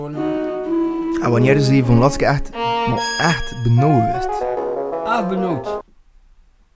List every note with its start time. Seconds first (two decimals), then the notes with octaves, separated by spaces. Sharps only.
0.15 D#4 F#4
0.67 E4
1.29 G#3
1.86 C#4
2.55 A#3
2.98 G#6
3.78 F4
3.89 F4
4.14 F#4
4.29 G#4
4.40 B2
4.57 C#2
4.76 C#3
4.92 E3
5.18 F3
5.36 A#3
5.49 C3
5.65 G#3